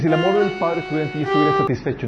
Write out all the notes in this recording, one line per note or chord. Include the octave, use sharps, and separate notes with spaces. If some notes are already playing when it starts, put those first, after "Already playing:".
F4
F#4
G4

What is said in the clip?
si el amor del Padre estuviera en ti, estuvieras satisfecho,